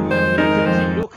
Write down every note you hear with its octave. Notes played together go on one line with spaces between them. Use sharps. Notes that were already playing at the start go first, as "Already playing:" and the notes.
Already playing: F2 D#3 G#3 D#4
F2 C5
D#3 G#3 D#4 A#4
F2 C5